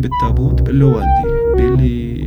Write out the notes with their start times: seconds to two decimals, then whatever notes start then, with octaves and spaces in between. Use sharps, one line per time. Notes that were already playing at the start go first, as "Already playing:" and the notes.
0.11 B5
0.27 B2
0.82 A4
1.01 G5
1.24 A#4
1.54 F#4
1.75 C3